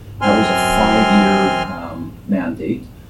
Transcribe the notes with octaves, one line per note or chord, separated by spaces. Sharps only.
F#2 C4 G#5 C6 F6